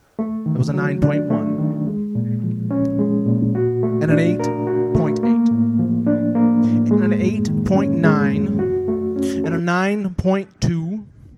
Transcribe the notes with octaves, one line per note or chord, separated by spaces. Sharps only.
A3
D#3
F#3
D4
A3
D#3
G#3
A#2
F3
C#4
G#3
A#2
F#4
A3
D4
A#4
F#4
A3
A#3
A2
F3
D4
A#3
A2
G#3
F#2
D#3
C#4
G#3
F#2
F#4
A3
C#4
A4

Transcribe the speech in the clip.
It was a nine point one. And an eight point eight. And an eight point nine. And a nine point two.